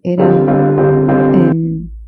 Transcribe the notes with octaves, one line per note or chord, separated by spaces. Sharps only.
D3 G3 C4 F4
D3 G3 C4 F4
D3 G3 C4 F4
D3 G3 C4 F4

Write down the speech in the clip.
eran em,